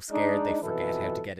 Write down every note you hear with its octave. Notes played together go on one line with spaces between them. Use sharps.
G#3 D4 D#4
F2 B2 E3 A4 B4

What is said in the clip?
scared they forget how to get